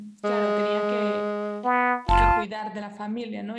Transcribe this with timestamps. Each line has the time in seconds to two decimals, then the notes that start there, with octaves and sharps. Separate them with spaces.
0.24 G#3
1.65 B3
2.09 F#1 F4 A5